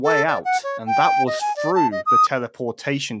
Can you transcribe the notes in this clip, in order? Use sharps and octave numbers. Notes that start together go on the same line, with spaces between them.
A4
D5
F#5
C#5
G5
D#5
G#5
D5
A5
D#5
D#6